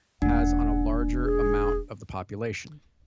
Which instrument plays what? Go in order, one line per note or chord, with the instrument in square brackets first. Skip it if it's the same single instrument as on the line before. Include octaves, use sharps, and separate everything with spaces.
[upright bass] E1 A#3 [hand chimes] D4 [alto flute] F#5
[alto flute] G#4